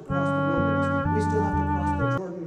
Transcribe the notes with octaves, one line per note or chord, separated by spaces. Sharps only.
G2 D3 F#3 C#4
F#2 D3 F#3 A#3
F#2 E3 A#3 D4
E2 D3 G3
B2 C#4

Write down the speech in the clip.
cross the wilderness. We still have to cross the Jordan